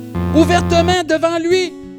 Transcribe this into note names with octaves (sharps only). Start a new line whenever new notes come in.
F2